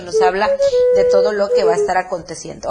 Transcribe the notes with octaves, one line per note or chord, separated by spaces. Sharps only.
A4
C#5
C#5
B4
B4
A4
G#4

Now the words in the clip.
nos habla de todo lo que va a estar aconteciendo.